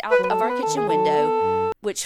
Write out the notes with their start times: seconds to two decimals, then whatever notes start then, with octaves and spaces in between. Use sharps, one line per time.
0.12 B4
0.18 F#3
0.23 B4
0.29 A4
0.42 B3
0.48 B4
0.62 D#3 A4
0.76 G#4
0.90 F#3 A4
1.16 B3
1.40 F#2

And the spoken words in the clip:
out of our kitchen window, which